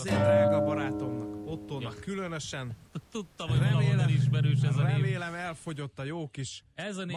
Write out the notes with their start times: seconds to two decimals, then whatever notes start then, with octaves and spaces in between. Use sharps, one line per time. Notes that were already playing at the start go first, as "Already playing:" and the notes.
0.08 G#2 D4
3.49 B2 D3 E3 G3